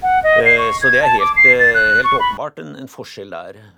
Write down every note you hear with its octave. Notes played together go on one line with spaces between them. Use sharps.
F#5
D#5
C7
C#6
G#6
A5
D6
C7
A6
F#6
C#6
B5